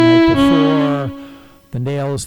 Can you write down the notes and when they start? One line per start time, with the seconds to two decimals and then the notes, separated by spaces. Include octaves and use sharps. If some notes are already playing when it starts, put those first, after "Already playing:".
Already playing: E4
0.37 C#4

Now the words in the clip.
night before, the nails